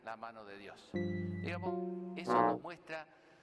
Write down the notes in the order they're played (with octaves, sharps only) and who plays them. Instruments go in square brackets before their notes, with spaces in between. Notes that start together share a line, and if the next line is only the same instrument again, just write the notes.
[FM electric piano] G2 F3 B6
F#3 F4
[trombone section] B1 A#2